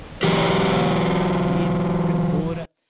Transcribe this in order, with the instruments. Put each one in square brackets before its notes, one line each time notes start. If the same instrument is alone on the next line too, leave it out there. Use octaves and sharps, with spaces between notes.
[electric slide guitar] E3 F#3 G4